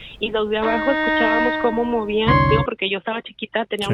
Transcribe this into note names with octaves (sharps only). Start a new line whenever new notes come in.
D#4
F1 C2 D3 C#5 C6